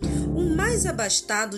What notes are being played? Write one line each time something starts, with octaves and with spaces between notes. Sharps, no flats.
G#1 C#2 D3 F3